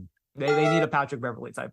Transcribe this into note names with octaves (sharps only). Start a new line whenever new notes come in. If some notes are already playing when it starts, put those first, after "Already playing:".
A4 G5 F6
E5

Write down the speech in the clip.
they, they need a Patrick Beverly type.